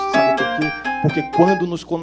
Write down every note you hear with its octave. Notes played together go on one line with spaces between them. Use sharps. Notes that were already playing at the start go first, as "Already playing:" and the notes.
Already playing: G4
C#4 E5
A#3 C5
A#3 G5
C4 G#5
C4 G5
G#4 G#5
G#5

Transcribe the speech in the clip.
Sabe por quê? Porque quando nos,